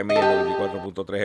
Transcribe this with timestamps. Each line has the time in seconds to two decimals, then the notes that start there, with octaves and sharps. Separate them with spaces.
0.09 D#5
0.16 A4
0.22 G4